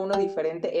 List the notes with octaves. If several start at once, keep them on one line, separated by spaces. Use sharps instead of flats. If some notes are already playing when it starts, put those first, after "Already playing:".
G3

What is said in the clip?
uno diferente,